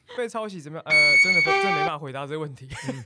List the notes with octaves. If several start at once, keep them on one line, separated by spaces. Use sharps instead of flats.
C#7
G4